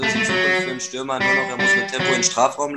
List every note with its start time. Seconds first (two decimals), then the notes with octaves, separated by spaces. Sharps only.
0.03 A3
0.16 A3
0.29 F#3
1.20 G3
1.60 G3
2.00 F#3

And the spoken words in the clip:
das in Zukunft für einen Stürmer nur noch, er muss mit Tempo in den Strafraum